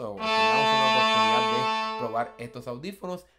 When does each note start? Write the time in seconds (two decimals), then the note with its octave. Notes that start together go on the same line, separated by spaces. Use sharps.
0.20 A3 A4